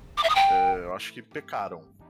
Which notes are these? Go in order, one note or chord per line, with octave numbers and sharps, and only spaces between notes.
D6
E5
D#6
G5